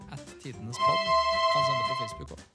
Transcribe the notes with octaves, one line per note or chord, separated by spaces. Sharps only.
E5 C6